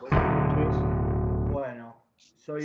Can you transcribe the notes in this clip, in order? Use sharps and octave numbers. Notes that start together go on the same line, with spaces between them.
D1 B1 B2 D3